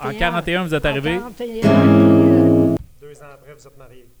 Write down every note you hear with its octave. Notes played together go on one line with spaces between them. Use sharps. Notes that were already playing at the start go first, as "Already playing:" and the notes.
G#2 E3 G#3 A#3 C4 C#4